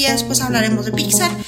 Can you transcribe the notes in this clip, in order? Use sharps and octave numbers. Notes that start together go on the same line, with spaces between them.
B2 A#3
B2
B2 G#3
B2
B2 G#3
G3
B2 G#3